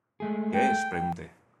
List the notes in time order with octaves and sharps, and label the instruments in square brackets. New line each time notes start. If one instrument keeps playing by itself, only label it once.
[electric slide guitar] G#3 A3 G#4
[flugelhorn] G5